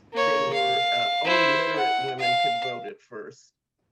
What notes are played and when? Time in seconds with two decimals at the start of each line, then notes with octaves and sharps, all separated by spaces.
0.13 A#3 C#5
0.54 F5
1.25 E4 C5
1.77 F#5
2.20 F5